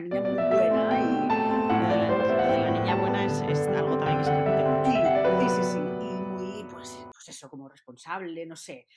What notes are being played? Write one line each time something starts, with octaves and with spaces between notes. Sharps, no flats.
B2 D5
D5
B2
E5
A3 E5
C4
B2 G5
B2
A3 A5
C4
A2 F#5
A2 D5
G3 C5
C5
B3 E5
F#5
A2 G5
A2
G3 A5
B3
D3
D3
G3
C4
D3 G5
D3 F#5
G3 E5
C4
C3 G5
E5
C3 F#5
D5
F#3 B4
B3